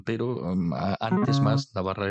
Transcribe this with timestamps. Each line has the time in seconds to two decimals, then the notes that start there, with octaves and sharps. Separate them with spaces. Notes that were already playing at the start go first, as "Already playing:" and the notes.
1.11 F#3
1.17 G#3
1.22 B2
1.28 C#3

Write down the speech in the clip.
pero mm, antes más Navarra